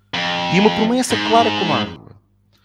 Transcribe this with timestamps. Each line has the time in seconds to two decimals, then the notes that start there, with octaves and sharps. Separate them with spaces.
0.14 F2
1.11 G#2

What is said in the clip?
E uma promessa clara como a água